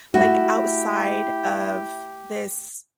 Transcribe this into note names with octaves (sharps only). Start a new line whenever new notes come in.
A3 E4 F#4 G4 E5 B5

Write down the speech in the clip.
like outside of this